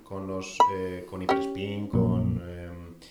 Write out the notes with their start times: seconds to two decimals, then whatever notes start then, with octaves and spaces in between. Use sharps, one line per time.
0.60 B5
1.29 C#4 G4
1.93 A#1 F#2 A#2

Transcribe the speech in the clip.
con los eh, con Hyperspin, con eh,